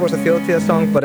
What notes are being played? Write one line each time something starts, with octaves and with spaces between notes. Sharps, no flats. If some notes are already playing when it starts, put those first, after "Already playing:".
Already playing: F2 C#3 F3 G#3
B3 C#4
G2 D#3 G#3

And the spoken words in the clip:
was a Þjóðhátíð song, but